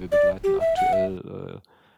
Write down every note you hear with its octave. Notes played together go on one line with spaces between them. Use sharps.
D5
G4
E5
F#5
E5